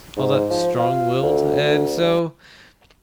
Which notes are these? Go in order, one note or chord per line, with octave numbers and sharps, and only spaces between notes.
G#2
F3
F4
D2
G3